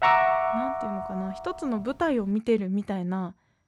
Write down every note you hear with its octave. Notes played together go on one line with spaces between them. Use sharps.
E5 F#5 A#5 C#6 D6 E6